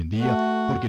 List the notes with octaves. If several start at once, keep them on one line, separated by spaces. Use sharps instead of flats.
A3 F#4